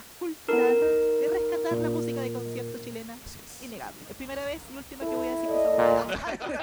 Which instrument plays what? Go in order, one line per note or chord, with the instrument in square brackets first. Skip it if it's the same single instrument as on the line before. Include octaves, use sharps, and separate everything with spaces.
[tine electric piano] B3 E4 A4 [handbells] A#4
[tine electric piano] D#4
A#2
[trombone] E4 [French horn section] A4
[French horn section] A4 D5 D#5
[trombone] A#2